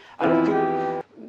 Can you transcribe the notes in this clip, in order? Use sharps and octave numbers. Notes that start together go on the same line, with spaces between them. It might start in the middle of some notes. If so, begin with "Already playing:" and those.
F2 E3 B3 E4 F4 B4
G4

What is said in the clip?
Alors que